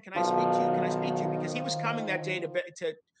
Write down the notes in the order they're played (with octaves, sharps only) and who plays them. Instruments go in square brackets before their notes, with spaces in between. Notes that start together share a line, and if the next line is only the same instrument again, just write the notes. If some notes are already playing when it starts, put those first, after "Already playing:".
[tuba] B1 [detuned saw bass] D#3 [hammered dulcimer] F3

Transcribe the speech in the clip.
can I speak to you? Can I speak to you?" Because he was coming that day to to